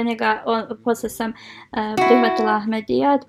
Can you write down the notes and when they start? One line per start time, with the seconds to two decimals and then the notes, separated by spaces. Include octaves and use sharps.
1.97 E4 F#4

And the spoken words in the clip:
njega, on, poslije sam uh, prihvatila Ahmedijat.